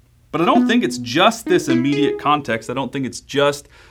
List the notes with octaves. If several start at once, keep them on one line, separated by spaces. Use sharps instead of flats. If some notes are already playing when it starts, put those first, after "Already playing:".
B3
D#4
E4
G#4